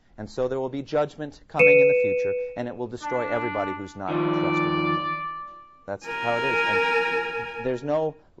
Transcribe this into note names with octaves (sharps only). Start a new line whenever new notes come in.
B4 C#7 D#7 E7
D4
D#3 F3 F4 D5
A#4 G#5